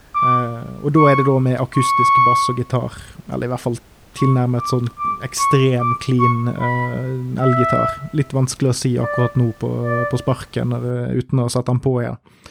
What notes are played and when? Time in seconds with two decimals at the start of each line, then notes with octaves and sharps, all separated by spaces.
0.14 D6
0.96 C#6
1.76 C#6
4.18 C#6
4.59 D6
4.99 D6
5.39 C#6
5.80 D6
6.20 C#6
6.61 B5
7.42 E5
9.02 D5
9.83 D5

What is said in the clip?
Og da er det da med akustisk bass og gitar, eller i hvert fall tilnærmet sånn ekstrem clean uh, elgitar. Litt vanskelig å si akkurat nå på, på sparken uten å sette den på igjen.